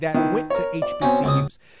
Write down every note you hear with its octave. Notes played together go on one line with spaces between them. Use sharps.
D#3 E4 B4
A#4 C#5
D5
B2 C4 C#4
C#2 D#6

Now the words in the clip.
that went to HBCUs.